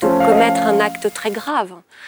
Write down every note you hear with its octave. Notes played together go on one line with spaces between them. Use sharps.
F3 A3 C#4 F4 C5
F5
D#5
F5
F5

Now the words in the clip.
commettre un acte très grave.